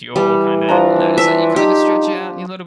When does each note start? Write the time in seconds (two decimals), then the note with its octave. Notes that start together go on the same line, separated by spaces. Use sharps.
0.16 E3 G3
0.69 F3 D4 A#5
1.18 E5
1.56 D#4 G4